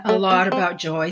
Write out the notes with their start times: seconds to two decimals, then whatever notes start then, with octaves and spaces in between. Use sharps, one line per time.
0.09 A3
0.30 B3
0.52 C4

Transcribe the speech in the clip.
a lot about joy.